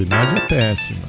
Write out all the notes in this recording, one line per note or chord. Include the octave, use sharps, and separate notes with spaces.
A#1 A2 F3 A#3 C#4 A5
A#5
A5
G#5
A#5
A5